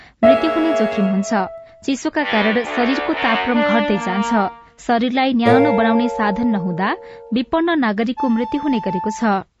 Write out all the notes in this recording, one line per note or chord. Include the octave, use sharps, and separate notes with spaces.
G#3 A#3 C#5 E5
G2
D2
F#2
D4
A#3
A#4 C#5 F5 F#5 A5 A#5
A5